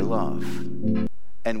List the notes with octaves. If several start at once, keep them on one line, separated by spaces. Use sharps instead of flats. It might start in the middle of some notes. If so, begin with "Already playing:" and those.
Already playing: C3 F#3 A3 C#4 F4
A2 F#3 A3 C4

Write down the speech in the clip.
love, and